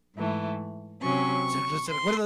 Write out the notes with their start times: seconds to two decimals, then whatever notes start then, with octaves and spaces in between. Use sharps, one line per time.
0.15 G#2 E3 A3
1.02 C3 F#3 C#4 C#6
1.87 C6